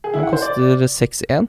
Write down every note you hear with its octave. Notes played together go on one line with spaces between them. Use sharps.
G#4
E4
F#5
C5
D5